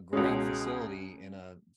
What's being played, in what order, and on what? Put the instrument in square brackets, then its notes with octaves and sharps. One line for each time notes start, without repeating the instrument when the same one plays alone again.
[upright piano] C#2 B2 G#3 [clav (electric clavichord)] C#4